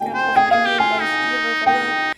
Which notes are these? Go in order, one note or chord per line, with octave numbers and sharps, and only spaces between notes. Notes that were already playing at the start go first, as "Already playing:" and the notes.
Already playing: G5 G#5
C5
G#4 G5
G#4 F5
G4
F4 G#5
D#4
D#4 G5